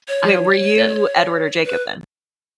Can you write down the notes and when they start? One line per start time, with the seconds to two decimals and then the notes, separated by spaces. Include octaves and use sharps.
0.08 C#5
1.65 B4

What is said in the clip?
I Wait, were you it. Edward or Jacob then?